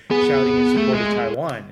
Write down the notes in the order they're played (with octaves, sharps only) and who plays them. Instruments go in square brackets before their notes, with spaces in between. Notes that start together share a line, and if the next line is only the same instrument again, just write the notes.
[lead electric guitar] B3 [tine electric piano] G#4
[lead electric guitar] A3
G#3